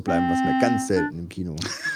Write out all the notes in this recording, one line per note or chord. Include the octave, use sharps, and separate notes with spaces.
C4
D4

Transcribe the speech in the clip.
bleiben, was mir ganz selten im Kino